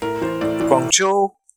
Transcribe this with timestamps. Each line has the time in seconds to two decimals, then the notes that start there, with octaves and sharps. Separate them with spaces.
0.02 A2 A#4
0.21 E3 C5
0.41 A2 D5
0.60 E3 D5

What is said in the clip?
广州、